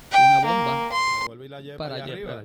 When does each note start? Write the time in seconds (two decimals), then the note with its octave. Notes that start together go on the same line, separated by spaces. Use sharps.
0.11 G5
0.45 A#3
0.92 C6